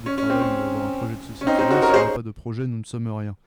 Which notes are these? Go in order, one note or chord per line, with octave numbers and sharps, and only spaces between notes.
C#4
C#4
C4
C#4
C#4
C4 D#4
C4 D#4
D#4 F#4
F#4 A#4
C#5
G#4 C5